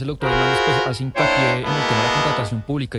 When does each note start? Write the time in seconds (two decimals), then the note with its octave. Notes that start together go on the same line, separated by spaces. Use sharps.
0.22 F4 F#4 G#4 A#4 C5 B5
1.15 A#3 D4 E4 C5 C#5 G5
1.64 B2 G#3 A#3 B3 E4 A5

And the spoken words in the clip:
El doctor Hernández pues hace hincapié en el tema de la contratación pública.